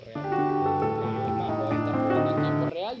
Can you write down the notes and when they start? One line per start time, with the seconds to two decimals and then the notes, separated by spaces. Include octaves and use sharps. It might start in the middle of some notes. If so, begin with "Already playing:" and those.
0.15 D3 D4
0.24 G4
0.32 F#4
0.38 D3
0.49 G4
0.60 G2
0.66 A4
0.82 A2 A4
1.04 A2
1.16 G4
1.27 A2
1.49 A2 D#4
1.71 A2 D4
1.93 A2 C4
2.10 F#4
2.16 D3 D#4
2.37 D3